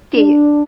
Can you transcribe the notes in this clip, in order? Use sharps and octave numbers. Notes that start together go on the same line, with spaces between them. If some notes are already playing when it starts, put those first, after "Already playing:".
D4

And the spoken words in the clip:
电影